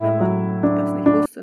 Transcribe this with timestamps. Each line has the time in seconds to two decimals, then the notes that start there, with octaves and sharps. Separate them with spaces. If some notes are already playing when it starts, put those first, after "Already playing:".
Already playing: A2 E4 E5
0.21 F#3
0.63 D4
1.06 D4